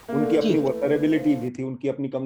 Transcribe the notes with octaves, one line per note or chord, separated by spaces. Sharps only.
A#3
D3 A3
E3
E3
F3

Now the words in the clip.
उनकी अपनी वनरेबिलिटी भी थी उनकी अपनी